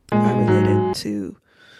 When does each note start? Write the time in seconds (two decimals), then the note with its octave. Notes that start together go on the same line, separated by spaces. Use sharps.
0.12 A#2 G#3
0.31 B2
0.41 A#2
0.48 G#2 F#3